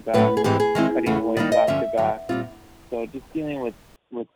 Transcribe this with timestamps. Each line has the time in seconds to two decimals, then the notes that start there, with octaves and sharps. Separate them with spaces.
0.14 A2 F#3 A3 C#4 B4
0.37 G#4
0.44 G#2 E3 G#3 C4 G4
0.60 G#4
0.75 D#3 G#3 C4 E4
1.06 E2 C#3 E3 A3 C#4
1.37 D#3 G3 A#3 D#4 D5
1.52 D#5
1.67 G2 D3 F3 C#4 E5
1.98 G2 D3 F#3
2.29 A#2 G3 C4 F4